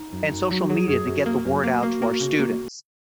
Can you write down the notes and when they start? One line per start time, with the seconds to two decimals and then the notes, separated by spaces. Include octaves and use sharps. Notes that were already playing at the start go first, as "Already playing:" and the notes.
Already playing: D#4
0.13 F#2
0.32 F#2
0.51 F#3 F#4
0.70 F#3 G#4
0.88 F#2 G#4
1.07 F#2 F#4
1.26 A#3
1.45 F#2
1.64 A#3
1.83 A#3
2.02 A#3
2.21 C#3
2.39 A#3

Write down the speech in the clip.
and social media to get the word out to our students.